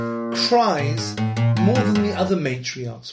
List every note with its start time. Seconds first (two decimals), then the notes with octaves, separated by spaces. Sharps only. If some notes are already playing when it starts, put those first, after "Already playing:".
Already playing: A#2
0.79 A#2
0.97 G#2
1.17 A2
1.37 A#2
1.57 A2
1.75 G#2
1.95 F#2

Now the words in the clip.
cries more than the other matriarchs?